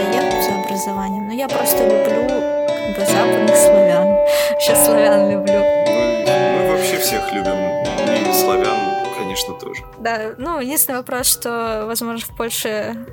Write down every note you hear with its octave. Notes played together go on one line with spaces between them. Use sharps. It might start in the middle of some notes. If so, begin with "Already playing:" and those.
Already playing: G2 F#3 B3
F#4
G4
A4
C#3 E3 G3 C#4 A4
F#4
E4
D4
D4
E4
D4
B2 F#3 A3 E4
D4
G2 D3 G3 C#4
D4
E4
C#3 G3 C#4 F#4
G4
D4
A2 G3 B3
C#4
D4
E4
F#4
G4
B4